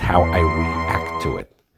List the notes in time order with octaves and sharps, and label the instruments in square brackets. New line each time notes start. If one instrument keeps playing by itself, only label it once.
[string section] E2 C6